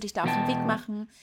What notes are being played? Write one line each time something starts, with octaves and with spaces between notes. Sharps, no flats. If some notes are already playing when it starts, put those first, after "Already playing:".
E2 B2 D#4 G5 A5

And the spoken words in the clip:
dich da auf den Weg machen,